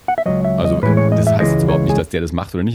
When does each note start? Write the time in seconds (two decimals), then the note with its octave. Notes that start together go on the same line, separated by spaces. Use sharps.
0.08 F#5
0.18 E5
0.26 C#2 B2 F#3 D#5
0.45 E5
0.65 D#5
0.83 A2 E3 G#3 B4
0.97 C#5
1.12 D#5
1.27 E5
1.40 C#2 C#3 E3 G#3 D#5
1.69 C#5
1.89 G#4